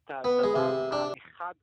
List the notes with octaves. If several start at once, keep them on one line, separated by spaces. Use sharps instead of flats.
B3
G#3
C3
D4